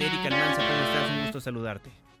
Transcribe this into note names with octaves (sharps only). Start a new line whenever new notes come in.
F#3
C#4 F4 G4 D5
A3 C#5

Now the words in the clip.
Erika Almanza, ¿cómo estás? Un gusto saludarte.